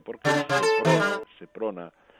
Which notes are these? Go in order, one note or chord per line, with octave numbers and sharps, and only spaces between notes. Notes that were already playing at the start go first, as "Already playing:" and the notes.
C#3
C3
A4
D#3
G3